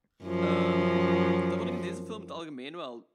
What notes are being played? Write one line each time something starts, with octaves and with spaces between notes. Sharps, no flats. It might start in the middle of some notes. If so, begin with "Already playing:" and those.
F#2 F3